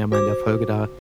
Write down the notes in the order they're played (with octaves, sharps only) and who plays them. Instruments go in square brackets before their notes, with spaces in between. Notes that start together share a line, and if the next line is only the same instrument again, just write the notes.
[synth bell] F#4 C5 D6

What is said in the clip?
ja mal in der Folge da,